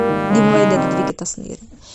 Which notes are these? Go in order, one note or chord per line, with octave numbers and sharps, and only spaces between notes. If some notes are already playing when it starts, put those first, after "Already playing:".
Already playing: G#2 G3 A#3 F4
D#3
C#3 G#3
D#4
G3 C4